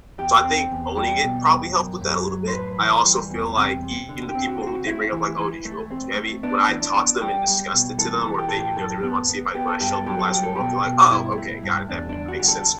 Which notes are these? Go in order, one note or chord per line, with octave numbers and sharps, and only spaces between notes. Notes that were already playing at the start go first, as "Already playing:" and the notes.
E2 G4
C4
E2
G3 G4
B2
E2
F#2
F#2
F#3
C5
A2 B4
E3
G3
E2
C3
C3
D3
G4
C4
F#4
C4
F#4
A3 E4
E3
E3
A3
C4
A3
B3 D4
E3
D4
B3
G3 G4
G3
B2
E3 A4
E3
G4
A2 A4
G4
F#2 A4
B3
B3
B3 G4
A4
G2 G4
A4
F#3 G4
A4
A3 G4
A4
B2 G4
B2
D4
G2 E4
A3
G2
E2 D4
D4
D3
F#4
G3 G4
A4